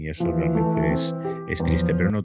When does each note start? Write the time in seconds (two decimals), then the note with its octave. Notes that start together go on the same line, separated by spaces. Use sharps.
0.20 E3 F3
0.55 A3
0.90 C4
1.24 G4
1.60 E2 F3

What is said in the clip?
y eso realmente es, es triste. Pero no